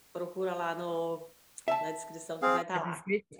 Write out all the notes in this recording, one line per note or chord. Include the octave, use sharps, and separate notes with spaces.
E5 A5
C4 G#4 F5